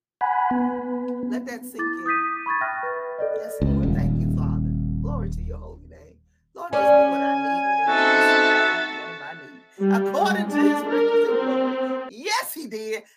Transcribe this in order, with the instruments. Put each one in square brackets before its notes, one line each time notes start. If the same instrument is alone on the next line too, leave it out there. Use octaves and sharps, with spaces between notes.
[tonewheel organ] F#5 G#5 B5
B3
[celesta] E4 D6 A6
D#6 G6 B6 D#7
B5 C#6 G#6 A6
E5 G5 B5 F6 F#6 A#6
B4 A6
A4 D5 D#5
[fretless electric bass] C#2
D#1
[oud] C#4 D5 [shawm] G#5
[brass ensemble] C4 D#4 A4 [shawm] F#4 [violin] E5 A6
[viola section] G3
G#3
D4
A#4
C4